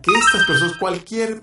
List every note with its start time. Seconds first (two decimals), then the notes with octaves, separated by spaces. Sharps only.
0.09 D#6
0.15 A#5
0.21 E6
0.27 G6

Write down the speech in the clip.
que estas personas, cualquier